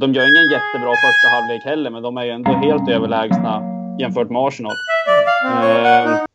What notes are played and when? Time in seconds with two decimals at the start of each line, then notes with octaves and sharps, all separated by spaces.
0.19 G#6
0.49 G#4
0.93 G#5
2.46 G2 C3 G#3 C#4 F5 A#5
3.31 F#3 A#3 F5
4.70 F#6
4.89 E5
5.07 D5
5.27 F5
5.43 C4
5.61 C#5
5.84 F#5
6.05 D#4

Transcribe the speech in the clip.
De gör ingen jättebra första halvlek heller, men de är ju ändå helt överlägsna jämfört med Arsenal. Mm. Eh,